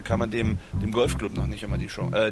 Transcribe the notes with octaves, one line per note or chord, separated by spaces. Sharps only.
G1 F2 C3 G3
G1 F2 C3 G3
G1 F2 C3 G3
C2 C3 F3
C2 C3 F3
C2 C3 F3
C3 F3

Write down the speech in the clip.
kann man dem dem Golfclub noch nicht immer die, Show, äh,